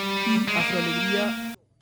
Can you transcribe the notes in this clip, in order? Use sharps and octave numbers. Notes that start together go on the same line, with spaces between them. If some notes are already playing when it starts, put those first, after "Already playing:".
Already playing: G3
G#3
A#3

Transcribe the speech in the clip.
y Afroalegría